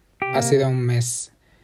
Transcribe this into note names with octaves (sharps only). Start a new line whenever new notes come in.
C3 G4
A#3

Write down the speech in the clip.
Ha sido un mes